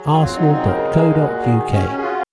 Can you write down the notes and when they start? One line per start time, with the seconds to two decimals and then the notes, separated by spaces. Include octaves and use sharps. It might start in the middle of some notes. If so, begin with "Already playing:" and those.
Already playing: F#3 G#4
0.14 F4
0.23 C4 F#4
0.37 D#4
0.53 C#3 D#4
0.68 A#4
0.77 G#4
0.83 G#3 A#4
0.98 G#4
1.12 A#2 F#4
1.28 F#4
1.42 D#3 G#4
1.72 C#4
1.98 G#4
2.02 F4 F#4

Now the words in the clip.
arsenal.co.uk.